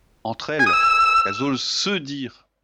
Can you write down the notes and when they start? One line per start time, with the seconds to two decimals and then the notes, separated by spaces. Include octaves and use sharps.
0.59 G#5
0.66 D#6
0.73 E6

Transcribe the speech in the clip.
entre elles, qu'elles osent se dire